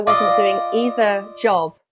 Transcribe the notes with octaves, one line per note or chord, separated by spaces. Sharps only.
F4 D5 D#5 F5